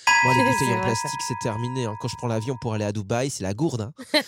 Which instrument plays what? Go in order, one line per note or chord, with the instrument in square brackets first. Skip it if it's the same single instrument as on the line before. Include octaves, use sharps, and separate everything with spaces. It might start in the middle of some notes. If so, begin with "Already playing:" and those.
[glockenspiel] A#5 B5 G#6 B6 D#7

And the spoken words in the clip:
moi les bouteilles en plastique c'est terminé hein. quand je prends l'avion pour aller à Dubaï c'est la gourde hein.